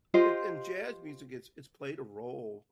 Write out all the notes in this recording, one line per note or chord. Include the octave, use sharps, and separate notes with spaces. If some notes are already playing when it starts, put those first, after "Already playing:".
F4 G4 C5 D#5